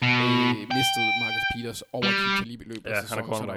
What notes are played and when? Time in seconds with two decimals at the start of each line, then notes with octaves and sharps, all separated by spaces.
0.02 B2
0.71 G5
2.03 G3